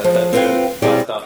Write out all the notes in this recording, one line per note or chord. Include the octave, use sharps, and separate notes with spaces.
F3 G#4
C4 F4 B4 D#5 F5 G5
B2 E3 G3 G#3 C4 D5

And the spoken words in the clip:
että täytyy päästä